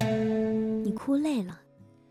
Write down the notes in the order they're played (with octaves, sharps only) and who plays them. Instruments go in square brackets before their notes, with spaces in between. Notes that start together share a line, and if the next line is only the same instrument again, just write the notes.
[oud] A3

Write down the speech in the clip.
你哭累了，